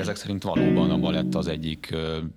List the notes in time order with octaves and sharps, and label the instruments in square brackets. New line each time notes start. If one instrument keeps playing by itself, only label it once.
[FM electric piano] C#3 F#3 A#3 B3 D4 D#4